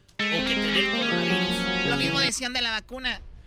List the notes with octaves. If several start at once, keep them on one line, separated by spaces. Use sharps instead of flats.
G#3 A3
C4
A#3
G#3
C#4
C4 G4
A#3
C#4
F3
F#3
A#3
F#3
C#3
E3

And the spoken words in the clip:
o que te dé el coronavirus. Lo mismo decían de la vacuna.